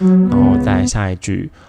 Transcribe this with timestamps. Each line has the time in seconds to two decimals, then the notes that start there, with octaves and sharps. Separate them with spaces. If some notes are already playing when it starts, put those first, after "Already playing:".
Already playing: F#3
0.29 C#2 C#3 B3